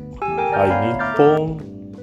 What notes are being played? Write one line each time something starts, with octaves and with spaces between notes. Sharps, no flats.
G4 G#5 E6
A#4 G5 G#5 A#5
D5 A#5 F6 G6
B3 C#5 F5 B5
E5 A#5 D6 F6 G6 A6
A4 D6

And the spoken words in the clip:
Ainitpon,